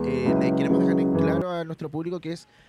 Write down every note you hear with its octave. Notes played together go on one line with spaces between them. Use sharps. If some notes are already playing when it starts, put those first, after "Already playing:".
Already playing: E2 G#3 B3
C#2 C#3 F#3 E4 B4
C#2 C#3 F#3 E4 B4
F#2 E3 G#3 C#4